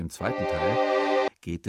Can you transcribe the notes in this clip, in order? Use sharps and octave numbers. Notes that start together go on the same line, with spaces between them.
D4 G4 C5 D#5